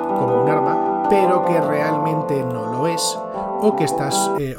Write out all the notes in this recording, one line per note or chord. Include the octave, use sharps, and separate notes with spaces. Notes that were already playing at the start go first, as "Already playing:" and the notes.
Already playing: E3 B3 D4
G3
B3
D4
E3
G3
D4
F3
F3
A3
D4
F3
F3
A3
D4
F3
F3
A3
G3
B3
C#3
E3
G3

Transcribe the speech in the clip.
como un arma, pero que realmente no lo es, o que estás. Eh,